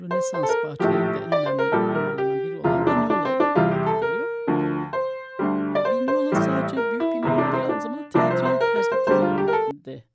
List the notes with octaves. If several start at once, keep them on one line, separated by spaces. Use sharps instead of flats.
C5
C5
A4
A#4
A#1 A2 F3 G4
D5
C5
A#4
A#1 A#2 G3 A4
A#4
G4
E1 E2 C3 F3 F4
D4
D4
C4
D4
E2 C3 E3 G3 F4
G4
A4
A#4
D2 D3 F3
C5
D2 D3 G3
D5
C5
C5
A1 A2 E3 G3
A#4
E4
E1 E2 C3 E4
D4
C4
D4
C2 C3 F3 D4
C5
C5
A#4
A#4
C5
E1 D2 D3 G3 C5
F4
G4
A#4
A4